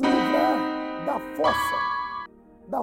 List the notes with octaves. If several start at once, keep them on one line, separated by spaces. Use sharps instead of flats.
C4 D#4 F#5 B5
B5 C#6 D6 G#6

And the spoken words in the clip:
livrar da fossa, da